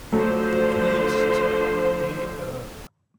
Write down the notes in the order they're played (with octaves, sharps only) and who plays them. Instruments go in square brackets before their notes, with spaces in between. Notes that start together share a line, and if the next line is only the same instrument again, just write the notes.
[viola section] D3 F3 C5 [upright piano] F#3 A3 A4